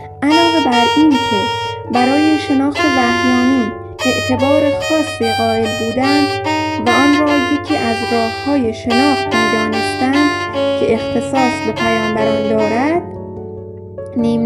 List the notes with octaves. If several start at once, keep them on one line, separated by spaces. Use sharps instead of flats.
A#4
A#4
A#4
G4
F4
D#5
C#5
D#5
G5
D#5
G4
D#4
F4
F4
G4
G4
F4
G4
F4
C#4
C#4
D#4
F4
C#4
D#4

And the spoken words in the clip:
علاوه بر این که برای شناخت وحیانی اعتبار خاصی قائل بودند و آن را یکی از راه های شناخت می دانستند که اختصاص به پیامبران دارد نیم